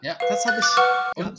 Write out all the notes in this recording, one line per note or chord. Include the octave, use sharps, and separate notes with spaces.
B4 F5
F#6 A6
D6 F#6
B4 F#5 C#6 F6